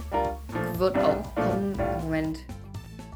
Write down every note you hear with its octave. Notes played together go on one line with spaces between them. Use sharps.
G3 D4 F4 A#4
A#2 F3 A3
C2 C3 G3 D4 F4
A#2 F3 A3 D4 F4
A2 G3 D4 F4